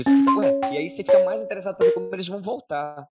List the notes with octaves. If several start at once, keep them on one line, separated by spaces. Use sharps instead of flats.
C#4
C6
C#5
G5
C#5
A#4